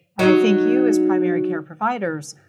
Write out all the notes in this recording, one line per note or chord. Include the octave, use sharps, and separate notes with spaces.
F#3 D#4